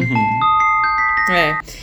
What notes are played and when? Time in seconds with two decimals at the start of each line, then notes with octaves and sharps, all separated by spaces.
0.01 C7
0.15 A5
0.42 D#6
0.60 C7
0.84 G6
0.98 B6
1.17 A#6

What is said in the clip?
Uhum. É.